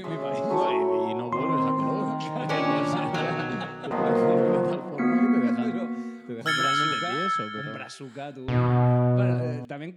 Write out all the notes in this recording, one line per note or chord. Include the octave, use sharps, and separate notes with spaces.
G#3 C#4 G#4 E5
F#3 A3 E4 C#5
D#3 C4 C6
A#2 C#4 D4
B1 F#3
D#3 F3 F#3 A#3 B3
A#3 B3 F#4 B6 C#7
E6 F6 G#6 A6 C#7 G7
B2